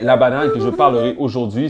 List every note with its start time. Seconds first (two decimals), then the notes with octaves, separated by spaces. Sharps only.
0.03 D5
0.40 A4
0.58 G4
0.71 E4
0.77 F#4
0.95 D5